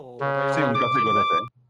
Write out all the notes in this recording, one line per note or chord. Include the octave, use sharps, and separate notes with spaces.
C#3
D6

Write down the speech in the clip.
O rollo Sí, un clásico DC.